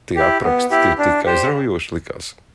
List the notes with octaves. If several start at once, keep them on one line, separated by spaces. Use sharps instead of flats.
E4 G4
B3
E4 G4
D4
G4 C5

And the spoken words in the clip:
tie apraksti ir tik aizraujoši likās.